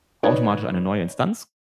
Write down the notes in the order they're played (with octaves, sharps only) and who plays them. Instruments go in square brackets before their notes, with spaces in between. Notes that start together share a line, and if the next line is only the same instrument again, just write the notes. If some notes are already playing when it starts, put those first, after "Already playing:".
[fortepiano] D#4 B4 C#5 D5